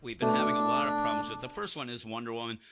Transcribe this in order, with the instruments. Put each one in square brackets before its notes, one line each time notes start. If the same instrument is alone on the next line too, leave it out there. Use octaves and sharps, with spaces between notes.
[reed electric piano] B2 A3 [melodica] D4